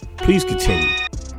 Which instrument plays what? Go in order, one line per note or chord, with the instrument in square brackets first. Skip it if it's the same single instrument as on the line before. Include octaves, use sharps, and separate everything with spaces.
[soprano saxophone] F#4
[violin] D#6 A#6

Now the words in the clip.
please continue